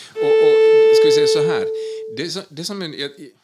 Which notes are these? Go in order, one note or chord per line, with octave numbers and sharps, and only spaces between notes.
A4